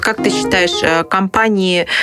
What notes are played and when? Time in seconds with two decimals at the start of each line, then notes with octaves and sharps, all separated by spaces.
0.17 F2 C3 D#3 F4
0.31 G#4
0.44 A#4
0.58 F4
0.73 G#4
0.85 A#4